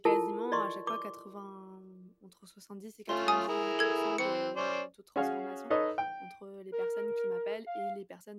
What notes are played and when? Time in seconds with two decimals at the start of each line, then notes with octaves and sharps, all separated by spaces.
0.05 E4 F4 G4 A4 A#4 A5
0.52 D5 D#5 C6 C#6
0.87 D6
3.09 A3 C#4 F4 C6
3.28 G#5 D#6
3.48 E4 G#4 A#4
3.79 A4 G#6
4.18 E3 C4 C#7
4.56 C#4 C5 D5
5.16 C#4 F#4 G#4 C#5 F5
5.70 D#4 A4 B4 C#5 D#5
5.98 G5
6.72 A#4
7.67 F5